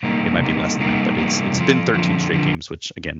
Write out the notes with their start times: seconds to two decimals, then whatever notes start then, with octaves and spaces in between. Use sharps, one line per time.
0.03 C3 G3 A#3 D#4
0.41 C3 G3 A#3 D#4
0.80 C3 G3 A#3 D#4
1.17 C3 G3 A#3 D#4
1.55 F2 D3 F3
1.94 F2 D3 F3
2.33 D3 F3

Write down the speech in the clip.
It might be less than that, but it's it's been 13 straight games, which again